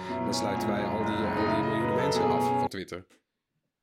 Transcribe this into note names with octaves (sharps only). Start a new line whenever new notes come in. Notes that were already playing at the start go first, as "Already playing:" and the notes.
Already playing: F#2
B2 E4
C#4
C#2
F#2
F#1
F#1
D#4
C#3 E4
D#5
F#2
B4
F#2
A4
B2 G#4
C#4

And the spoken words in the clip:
dan sluiten wij al die, al die miljoenen mensen af van Twitter.